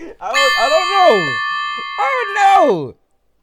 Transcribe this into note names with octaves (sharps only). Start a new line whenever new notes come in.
C#6 D6 A6 C7 G7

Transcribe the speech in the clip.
I don't. I don't know. I don't know.